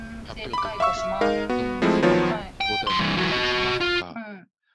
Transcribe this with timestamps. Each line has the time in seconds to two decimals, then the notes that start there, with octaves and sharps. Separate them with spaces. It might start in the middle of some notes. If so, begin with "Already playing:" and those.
0.53 B5 D6
0.80 E5 F5 C#6 E6
1.21 G#3 D#4 A#4 F5
1.49 B3 F#4
1.82 F3 G#3 A3 C4 E4
2.02 D#3 F3 F#3 B3 F4 C#5
2.61 G5
2.87 F#2 C6
2.99 G2 E3
3.17 E3 F#3
3.32 F#4 D#5
3.80 F4